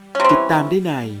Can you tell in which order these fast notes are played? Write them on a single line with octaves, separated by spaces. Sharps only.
C#4 C3 C4 E3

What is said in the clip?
ติดตามได้ใน